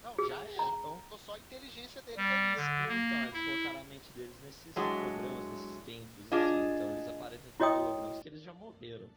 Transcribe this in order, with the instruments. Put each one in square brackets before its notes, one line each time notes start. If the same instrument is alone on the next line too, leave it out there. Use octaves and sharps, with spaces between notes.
[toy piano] G#4
A#5
[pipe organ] G3
D3
A#3
E4
[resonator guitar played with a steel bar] A2 F#3 G#3 D4
D4 F4 G#4 D#5
[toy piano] E4 F#4 C#5 D#5 G5 D#6